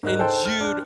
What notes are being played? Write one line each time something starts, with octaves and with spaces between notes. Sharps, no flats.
G#2 A#4 D#5 F#6
A4 C5 G5 A5
F6
D4 F#6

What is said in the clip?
and Jude